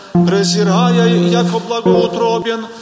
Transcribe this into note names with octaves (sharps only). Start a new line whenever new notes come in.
F3
F#3
F3